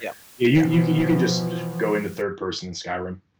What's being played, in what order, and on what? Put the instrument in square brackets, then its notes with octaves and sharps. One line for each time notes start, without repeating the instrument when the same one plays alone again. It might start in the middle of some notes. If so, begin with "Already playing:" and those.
[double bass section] B2 E3 F3